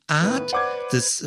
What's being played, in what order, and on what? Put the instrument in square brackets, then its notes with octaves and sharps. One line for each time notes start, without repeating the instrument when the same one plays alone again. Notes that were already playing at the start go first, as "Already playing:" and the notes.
[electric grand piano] A2 D#3 B3 [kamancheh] B4
[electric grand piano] C5 D5 [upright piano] F#5 D6 G#6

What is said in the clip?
Art des